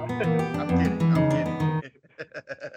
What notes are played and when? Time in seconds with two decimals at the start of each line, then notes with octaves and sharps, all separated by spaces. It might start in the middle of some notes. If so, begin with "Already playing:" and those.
Already playing: A#2
0.09 B3
0.23 E3 A#3
0.39 G4
0.54 D4
0.69 F2 B3
0.85 G#3
1.00 E3
1.15 C#3 D#4
1.30 D4
1.46 B3
1.60 D#3